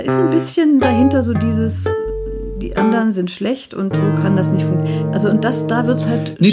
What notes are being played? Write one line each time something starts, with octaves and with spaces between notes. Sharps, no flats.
C3
F#2 G#4 C#5 G#5
D#3
A4
F#1
G3 A4
A2 D#3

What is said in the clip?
ist ein bisschen dahinter so dieses, die anderen sind schlecht und so kann das nicht funktionieren. Also und das, da wird's halt Nee,